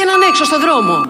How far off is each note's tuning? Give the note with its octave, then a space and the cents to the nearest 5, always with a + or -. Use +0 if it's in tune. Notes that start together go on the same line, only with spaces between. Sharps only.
D6 +5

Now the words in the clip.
έναν έξω στο δρόμο.